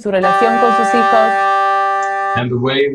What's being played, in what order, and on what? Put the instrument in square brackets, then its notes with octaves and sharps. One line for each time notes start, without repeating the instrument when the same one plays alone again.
[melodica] G4 D5